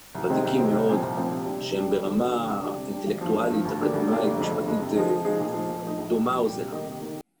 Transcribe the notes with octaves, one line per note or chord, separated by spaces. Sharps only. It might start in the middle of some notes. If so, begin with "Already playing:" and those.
C2
C3 D#3 G#3 C4
C2
C3 D#3 G#3 C4
C2
A#2 F3 C4
C2
A#2 F3 C4
C3
G3 D4
C3
G3 D4
F2
D3 G3
F2
D3 G3
C3
G3 D4
C3
G3 D4
G#1
G2 F3
G#1
G2 F3
D2
D3 G3 A#3 D4
D2
D3 G3 A#3 D4
F1
F2 D3 G#3
F1
F2 D3 G#3
C3
F3 G#3 D#4 G#4
C3
F3 G#3 D#4 G#4
A#2
F3 G#3 D#4
A#2
F3 G#3 D#4
A#1
A#2 G3
A#1
A#2 G3
C3
D#3 A#3 D#4
C3
D#3 A#3 D#4